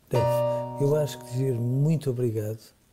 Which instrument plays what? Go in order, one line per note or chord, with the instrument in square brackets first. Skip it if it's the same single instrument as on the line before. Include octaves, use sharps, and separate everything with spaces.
[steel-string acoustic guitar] B2 D5 A#5